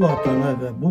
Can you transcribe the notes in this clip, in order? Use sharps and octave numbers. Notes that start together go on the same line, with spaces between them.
C5
A4
D#5
C4